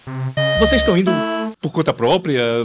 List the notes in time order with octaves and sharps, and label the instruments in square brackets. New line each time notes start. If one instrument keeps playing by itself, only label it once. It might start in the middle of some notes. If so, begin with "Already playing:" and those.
[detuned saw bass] C3
[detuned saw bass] C#3 [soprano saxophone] D#5
[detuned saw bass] C#2
[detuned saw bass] A3 [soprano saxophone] E4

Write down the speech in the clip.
Vocês estão indo por conta própria?